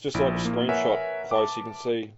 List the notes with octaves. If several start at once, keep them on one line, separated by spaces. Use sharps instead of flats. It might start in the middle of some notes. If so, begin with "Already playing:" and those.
A#1 E4 D7
A#3
A#4 B4 C#5 E5 F#5 G#5
A5 D6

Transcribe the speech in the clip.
just like a screenshot close. You can see